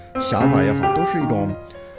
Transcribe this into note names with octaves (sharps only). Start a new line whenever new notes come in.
C4
C#3
G4
D#3